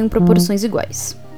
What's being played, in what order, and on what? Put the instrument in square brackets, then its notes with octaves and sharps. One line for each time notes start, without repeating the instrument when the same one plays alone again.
[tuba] F3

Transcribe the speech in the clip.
em proporções iguais.